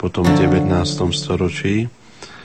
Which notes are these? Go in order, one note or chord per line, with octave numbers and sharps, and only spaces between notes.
D3 F3 F#3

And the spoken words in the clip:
potom v 19. storočí.